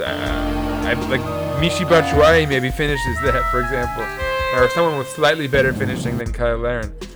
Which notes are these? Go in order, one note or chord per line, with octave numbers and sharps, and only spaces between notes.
F2 D#3 A3 D4
D5 D#6
B3 C#4 F5
A#5
E5
G#5
G4
C5
G1 F#3 A#3
D2 G#2
C3 F3 A3 A#3
C#2 A2 C#3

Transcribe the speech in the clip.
Uh, I like Michy Batshuayi maybe finishes that, for example. or someone with slightly better finishing than Kyle Larin